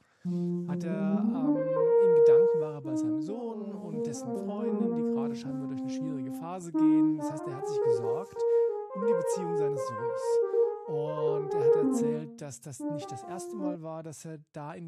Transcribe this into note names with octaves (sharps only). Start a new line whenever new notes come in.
F3
F3
F3
G3
G3
G#3
A#3
C4
D4
C5
C5
A#4
A#4
D#4
C4
A#3
G#3
G3
G#3
A#3
C4
A#3
G3
G#3
A#3
G#3
A#3
A#3
C4
D#4
D4
D#4
F4
G4
G#4
G#4
A#4
G4
A#4
G4
A#4
A#4
G#4
C5
A#4
C5
A#4
G#4
C5
C5
A#4
C5
A#4
G4
A#4
G#4
A#4
C5
A#4
G#4
G4
G#4
A#4
G#4
C4
A#3
D4
G4
F4
D4